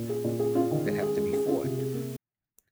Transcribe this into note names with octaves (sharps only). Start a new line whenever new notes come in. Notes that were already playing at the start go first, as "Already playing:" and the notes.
Already playing: A#2
G#4
A#2
G#4
F4
D#3
G#3
G#4
G#3
G#4
F4
C3
G#4
A#3